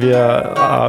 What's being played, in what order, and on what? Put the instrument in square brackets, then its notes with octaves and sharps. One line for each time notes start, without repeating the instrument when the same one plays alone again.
[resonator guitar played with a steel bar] C#4
G#2 D#4
D#3 C#5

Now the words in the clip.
wir äh,